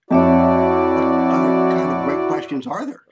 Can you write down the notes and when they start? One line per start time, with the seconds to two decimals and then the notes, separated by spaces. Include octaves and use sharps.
0.11 F2 E4 F#4 C#5 D5 E5 A5